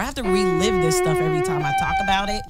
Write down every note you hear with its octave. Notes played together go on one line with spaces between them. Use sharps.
F#4
G5